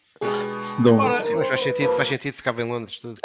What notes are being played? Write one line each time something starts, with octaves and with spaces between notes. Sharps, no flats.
B2 G#3 B3 D4 G4 G#4
G2 D#3 G3 A4
A#4
C5
B4
F2 C3 F3 A#3 B4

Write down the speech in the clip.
não... Ora, Sim, mas faz sentido, faz sentido, ficava em Londres tudo.